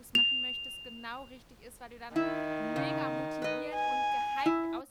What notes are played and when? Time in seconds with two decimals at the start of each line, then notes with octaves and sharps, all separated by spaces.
0.15 F7
2.16 D#3 E4
2.76 C#3
3.42 B4 D#5
3.74 G#5
4.46 E4